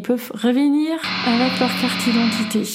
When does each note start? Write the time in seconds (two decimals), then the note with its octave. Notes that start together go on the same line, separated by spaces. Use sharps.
1.04 F#2 A2